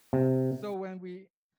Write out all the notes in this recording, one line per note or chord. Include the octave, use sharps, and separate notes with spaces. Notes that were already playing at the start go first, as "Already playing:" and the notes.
C3